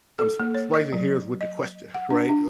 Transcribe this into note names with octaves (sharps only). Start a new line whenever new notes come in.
A4
A#3
C#5
D#5
F#3
D#5
F#5
D4
D4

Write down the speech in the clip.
I'm splicing hairs with the question, right?